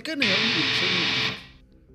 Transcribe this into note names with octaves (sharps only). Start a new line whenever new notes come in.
C2 A2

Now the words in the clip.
كان يرمي إلى شيء آخر،